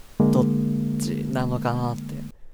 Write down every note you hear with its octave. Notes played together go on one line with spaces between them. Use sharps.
D3 G#3 A#3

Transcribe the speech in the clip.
どっちなのかなって。